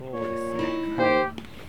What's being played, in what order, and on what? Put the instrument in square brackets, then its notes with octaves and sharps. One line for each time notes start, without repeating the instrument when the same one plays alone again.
[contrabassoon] A#2 [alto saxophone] C#5
[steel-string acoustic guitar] D#4 E4
[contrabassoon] D#2 [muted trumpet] G4 [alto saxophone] C5